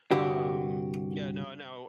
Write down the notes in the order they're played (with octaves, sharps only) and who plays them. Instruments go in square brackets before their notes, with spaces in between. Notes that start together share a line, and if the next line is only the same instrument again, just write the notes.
[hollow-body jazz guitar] C2 G2 D3 F#4 G4